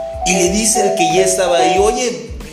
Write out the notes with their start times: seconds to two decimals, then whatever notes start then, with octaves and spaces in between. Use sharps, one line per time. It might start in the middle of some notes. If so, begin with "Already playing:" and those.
Already playing: E5 G5
0.21 F#5
0.33 G4 D5 E5 G5
0.75 G4 B4 D5 F#5
0.87 E5
0.99 F#5
1.17 F#4 C#5 E5
1.47 G5
1.58 F#4 B4 D5 F#5